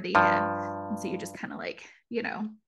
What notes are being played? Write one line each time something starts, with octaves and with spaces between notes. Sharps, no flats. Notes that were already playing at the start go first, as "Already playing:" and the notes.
G2 F3